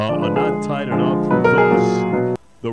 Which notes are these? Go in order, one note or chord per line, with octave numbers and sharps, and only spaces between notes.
D3 F3 G#3 D5
B4
G#4
D3 G#3
D3 F3 G#3
B2 F#3 B4
A#4
G#4
A#2 F#3
B2 F#3